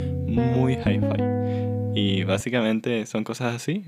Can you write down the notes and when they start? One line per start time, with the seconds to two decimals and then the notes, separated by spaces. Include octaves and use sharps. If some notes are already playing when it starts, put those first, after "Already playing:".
Already playing: F2 C#3 B3
0.37 A#3
0.86 G#2 B3
1.02 C#4
1.18 B3